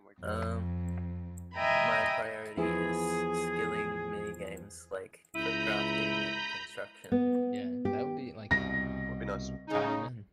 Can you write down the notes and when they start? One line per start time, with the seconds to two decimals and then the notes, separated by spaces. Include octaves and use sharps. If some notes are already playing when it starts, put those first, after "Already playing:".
0.22 F2
1.56 D#5 E5 G5 G#5 A#5 B5
2.57 E2 F3 E4 G#4
5.35 C#2 E4 A#5 B5 G6 D#7
7.12 B3
7.85 G4
8.51 C2 B2 A#6
9.67 C#3 D#4